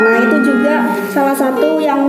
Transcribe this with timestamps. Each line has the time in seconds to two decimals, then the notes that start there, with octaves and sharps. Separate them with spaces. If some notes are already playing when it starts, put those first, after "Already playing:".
Already playing: F6 A#6 D#7
0.12 G4
0.42 G#4
1.56 A#4